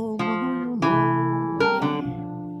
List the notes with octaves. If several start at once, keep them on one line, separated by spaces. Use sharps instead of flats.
F3
E3
A#4
D3